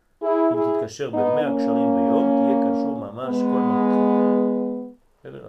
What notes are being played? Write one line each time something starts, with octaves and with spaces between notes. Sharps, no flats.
E4 G#4
E4 G#4
B3 D#4
A#3 C#4
G#3 B3